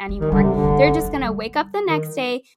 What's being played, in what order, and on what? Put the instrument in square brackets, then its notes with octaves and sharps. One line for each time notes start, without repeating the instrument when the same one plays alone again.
[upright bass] G#3
[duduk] D#3 [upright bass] G#3
[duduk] D3 [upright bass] G3
[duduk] C3
[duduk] D3 [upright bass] G#3
[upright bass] A#3
G#3
A#3
G#3
G3
[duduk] D#3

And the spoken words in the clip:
anymore. They're just going to wake up the next day,